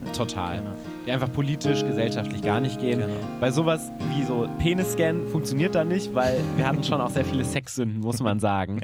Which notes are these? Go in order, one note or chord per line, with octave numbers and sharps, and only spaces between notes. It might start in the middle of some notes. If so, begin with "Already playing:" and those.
F3 A#3 D#4 A#4
F3 A#3 D#4 A#4
C#3 G#3 D#4
C#3 G#3 D#4
C3 D#3 A#3 F4
C3 D#3 A#3 F4
A#2 G#3 C#4
A#2 G#3 C#4
F2 D#3 G3 C#4
F2 D#3 G3 C#4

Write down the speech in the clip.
Ja. Total. Genau. Die einfach politisch, gesellschaftlich gar nicht gehen. Genau. Bei sowas wie so Penisscan funktioniert da nicht, weil wir hatten schon auch sehr viele Sexsünden, muss man sagen.